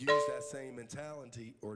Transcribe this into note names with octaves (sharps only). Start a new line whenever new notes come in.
A4 D5 C6